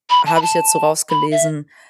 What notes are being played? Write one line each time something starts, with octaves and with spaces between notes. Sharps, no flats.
B5
A5
B5
A5
B5
E5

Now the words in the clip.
habe ich jetzt so rausgelesen,